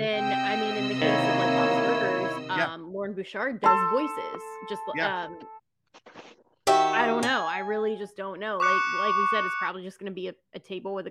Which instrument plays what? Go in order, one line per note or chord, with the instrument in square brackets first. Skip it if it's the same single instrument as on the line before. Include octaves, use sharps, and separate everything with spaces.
[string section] C3 D#5 E6 [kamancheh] G5
[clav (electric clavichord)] D#3 [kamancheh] A#3 [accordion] E4 C#5
[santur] A4 C6
[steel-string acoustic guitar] D#3 F#4 G4 E5
G#5
[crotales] C#6 D6 F#6 C#7